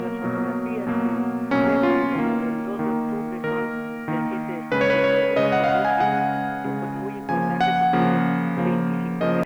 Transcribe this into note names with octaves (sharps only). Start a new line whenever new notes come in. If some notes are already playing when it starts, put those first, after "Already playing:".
Already playing: B2 F#3 A#3 A#4
B2 F#3 A#3
B2 F#3 A#3
B2 F#3 A#3 C#4
F4
D#3 A#3
D#3 A#3
D#3 A#3 A#4
D#3 A#3
C#3 G#3 B4
C#5
B4
C#5
C#3 G#3 D#5
F#5
F5
F#5
G#5
C#3 G#3 F#5
C#3 G#3
C#3 F3 A#3 G#5
F#5
C#3 F3 A#3
C#3 F3 A#3
C#3 F3 A#3 D#5